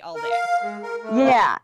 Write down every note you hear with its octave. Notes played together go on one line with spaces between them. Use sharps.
A#4
F5
G#3
A#4
A3
A#3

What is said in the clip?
all day. Yeah,